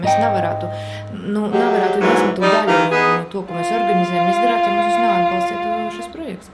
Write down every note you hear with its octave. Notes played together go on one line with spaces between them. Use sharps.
G#2 D#5 G5
F#3 G#3 G4
G#2 E3 F#3 A#3
G3 D#4 G4 D5
D#3 E3 G4 F5
B3 D#4 G#4
F4 F5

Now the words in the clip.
Mēs nevarētu, nu, nevarētu desmitu daļu no nu, nu, to, ko mēs organizējam, izdarīt, ja mēs neatbalstītu šis projekts.